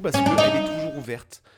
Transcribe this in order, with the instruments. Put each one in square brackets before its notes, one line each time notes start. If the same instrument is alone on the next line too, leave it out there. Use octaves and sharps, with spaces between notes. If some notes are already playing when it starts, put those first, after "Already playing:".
[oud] C#4
D4
D#4